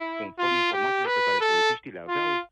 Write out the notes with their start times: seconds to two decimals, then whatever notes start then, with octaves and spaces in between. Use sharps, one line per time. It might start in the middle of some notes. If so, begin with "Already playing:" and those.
Already playing: E4
0.39 F4
0.73 G4
1.06 B4
1.40 A4
2.08 F4